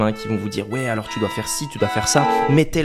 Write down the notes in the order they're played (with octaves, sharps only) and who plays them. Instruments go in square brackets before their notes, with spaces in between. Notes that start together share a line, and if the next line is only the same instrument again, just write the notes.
[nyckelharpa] A4
E5
E4 A#5
E4 F#5
[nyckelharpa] A#3 E4 [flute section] C#4 A4 G5